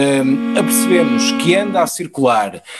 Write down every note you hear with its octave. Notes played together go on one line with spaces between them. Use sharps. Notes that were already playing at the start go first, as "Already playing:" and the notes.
A#3 C#4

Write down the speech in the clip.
um, apercebemos que anda a circular